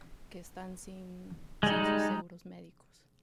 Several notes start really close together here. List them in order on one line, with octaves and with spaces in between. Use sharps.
G#3 G3 D#4